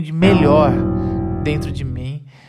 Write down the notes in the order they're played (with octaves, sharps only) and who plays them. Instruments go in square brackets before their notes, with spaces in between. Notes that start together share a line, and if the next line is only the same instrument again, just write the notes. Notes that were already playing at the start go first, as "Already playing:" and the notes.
[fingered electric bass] E1 G2 [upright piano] A#1 E3 E4 [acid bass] F#3